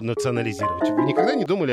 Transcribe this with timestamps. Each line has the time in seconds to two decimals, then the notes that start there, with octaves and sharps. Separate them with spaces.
0.17 G#4
0.36 C#4
0.59 C#5 D#5 C6
0.81 D#4 C5 E5 A#5
0.97 D4 D#4 F4 F#4 B5
1.17 A4 D#5 F5 F#5